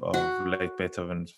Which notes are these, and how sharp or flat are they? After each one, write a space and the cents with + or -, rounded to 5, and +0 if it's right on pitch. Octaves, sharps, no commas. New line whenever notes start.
F#4 +0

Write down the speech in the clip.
of late Beethoven